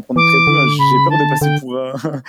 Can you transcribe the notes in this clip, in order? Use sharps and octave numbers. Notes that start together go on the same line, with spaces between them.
E3 D6
D3
C#3 B5
D3 A5
D3 G5